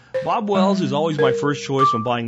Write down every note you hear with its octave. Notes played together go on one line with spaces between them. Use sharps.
C5
G3
A#4
D6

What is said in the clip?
Bob Wells is always my first choice when buying